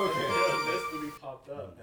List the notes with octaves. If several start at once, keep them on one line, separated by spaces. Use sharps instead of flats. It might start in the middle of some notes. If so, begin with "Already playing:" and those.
Already playing: C6
A#4 D6